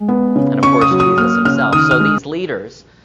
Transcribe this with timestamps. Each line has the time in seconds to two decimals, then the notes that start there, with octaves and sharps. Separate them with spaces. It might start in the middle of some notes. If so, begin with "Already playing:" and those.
Already playing: G#3
0.08 B3
0.36 C#3
0.63 C#3 C#6
0.81 D#6
0.91 F#3
1.00 D#6
1.18 A#3 F6
1.45 C#3 F6
1.73 D#3 D#6
1.91 F6
2.00 G#3